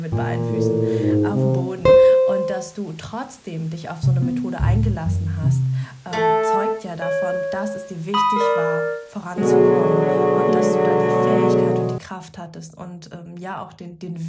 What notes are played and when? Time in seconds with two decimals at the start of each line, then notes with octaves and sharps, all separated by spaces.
0.12 A#2
0.49 A2
0.99 G#2
1.33 C3
1.85 C5
4.03 C3
4.22 B3
4.60 C#2 A2
5.06 F#2
5.43 C3
6.13 A3 A4
7.02 C#5
8.14 B5 D#6
8.36 A#4 D5
9.38 B2 D3 F#3 G#3 G#4